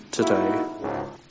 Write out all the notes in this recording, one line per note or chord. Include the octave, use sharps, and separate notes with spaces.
A#3 D#4 E4 F#4
F#1 C#2 G#2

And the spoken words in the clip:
today.